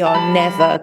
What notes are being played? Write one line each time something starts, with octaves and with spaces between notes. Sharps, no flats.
A5
G3 B5
B5
B5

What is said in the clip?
are never